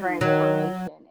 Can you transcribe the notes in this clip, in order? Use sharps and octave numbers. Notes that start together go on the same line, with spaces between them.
D#3 F#3